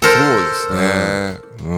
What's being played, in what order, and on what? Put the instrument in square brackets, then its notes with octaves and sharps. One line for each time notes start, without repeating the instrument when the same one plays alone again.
[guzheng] A4 A#4 C5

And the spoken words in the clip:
そうですね、うん。